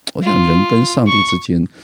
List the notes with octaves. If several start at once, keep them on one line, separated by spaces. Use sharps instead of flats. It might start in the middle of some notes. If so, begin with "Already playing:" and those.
F4
C#6